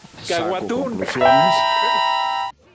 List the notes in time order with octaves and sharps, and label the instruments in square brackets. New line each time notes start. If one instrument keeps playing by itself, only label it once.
[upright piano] E5 G5 [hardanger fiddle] A#5 B5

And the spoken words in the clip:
Caguatún. conclusiones.